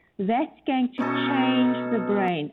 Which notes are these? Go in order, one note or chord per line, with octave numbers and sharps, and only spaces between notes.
B2 C#4 D#4 A4